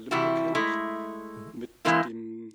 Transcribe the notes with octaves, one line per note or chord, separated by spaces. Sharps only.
C3 E3 G3 E4 F#4
G#3 A3 E4
E3 G#3 A#3 C4 E4